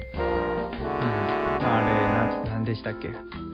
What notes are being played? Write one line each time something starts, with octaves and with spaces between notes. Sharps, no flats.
A#1 G2 F3 D4 F4 A#4
D3 G#3 A3 E4 F#4
G#3 B3 C4 D4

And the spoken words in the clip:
うん。まああれ、な、なんでしたっけ？